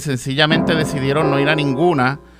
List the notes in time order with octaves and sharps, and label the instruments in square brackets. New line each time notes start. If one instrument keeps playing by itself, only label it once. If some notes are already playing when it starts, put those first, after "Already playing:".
[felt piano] F#1 C2 F2 F3
C#4 E4 F4 G4 G#4 C5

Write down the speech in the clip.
sencillamente decidieron no ir a ninguna